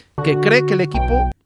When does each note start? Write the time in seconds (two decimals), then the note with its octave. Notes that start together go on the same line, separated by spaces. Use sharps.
0.18 D3 F#4
0.94 B1 G5